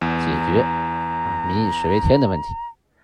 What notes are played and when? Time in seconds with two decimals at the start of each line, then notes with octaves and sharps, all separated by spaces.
0.01 E2
0.33 A#5